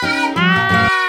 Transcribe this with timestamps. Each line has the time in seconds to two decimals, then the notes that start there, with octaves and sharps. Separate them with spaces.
0.02 C#4 D#4 G4
0.36 F3 G3
0.56 A#2 F4
0.69 F#2 A2 G#4 B4 F5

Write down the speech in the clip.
嗨，